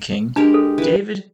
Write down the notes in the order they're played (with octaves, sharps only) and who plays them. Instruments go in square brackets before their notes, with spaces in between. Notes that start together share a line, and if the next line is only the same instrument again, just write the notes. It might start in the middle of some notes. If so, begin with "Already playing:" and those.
[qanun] G#3 G4 A#4 [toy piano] D4
[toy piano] A4
[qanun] E3 B4